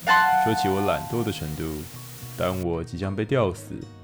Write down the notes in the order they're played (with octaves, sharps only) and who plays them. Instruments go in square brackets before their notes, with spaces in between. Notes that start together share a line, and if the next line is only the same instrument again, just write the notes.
[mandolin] F5 F#5 A5 C6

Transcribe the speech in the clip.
说起我懒惰的程度，当我即将被吊死，